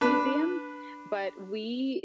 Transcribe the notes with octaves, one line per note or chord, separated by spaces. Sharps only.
D4 B4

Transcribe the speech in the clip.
Museum. But we